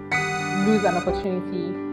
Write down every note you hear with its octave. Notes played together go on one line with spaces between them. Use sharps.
D#3 F#5 D#6 B6 C#7
C2 G4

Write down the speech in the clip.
lose an opportunity